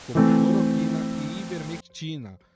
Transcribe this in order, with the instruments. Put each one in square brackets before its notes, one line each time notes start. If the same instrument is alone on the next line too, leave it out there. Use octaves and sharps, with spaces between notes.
[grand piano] E3 A3 C4